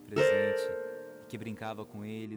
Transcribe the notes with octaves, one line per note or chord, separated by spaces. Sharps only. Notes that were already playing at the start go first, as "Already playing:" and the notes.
A4 A#4 C5 D5